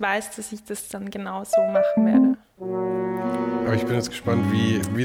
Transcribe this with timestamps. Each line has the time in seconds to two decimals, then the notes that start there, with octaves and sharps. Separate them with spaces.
1.53 E5
1.75 D5
1.97 A3
2.14 C4
2.61 A#2 F#3
3.22 B3
4.22 G2 C#4